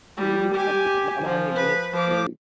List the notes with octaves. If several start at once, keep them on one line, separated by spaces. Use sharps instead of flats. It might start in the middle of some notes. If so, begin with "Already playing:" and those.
G3
G4 G#5
F3
B4
F3 D6